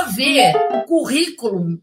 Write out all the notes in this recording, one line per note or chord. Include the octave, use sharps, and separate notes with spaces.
C#4
F#5 G5
G#4 A4 F5
G4 E5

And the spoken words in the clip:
a ver o currículo